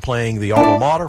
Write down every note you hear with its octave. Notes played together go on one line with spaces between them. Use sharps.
D4 E4 D5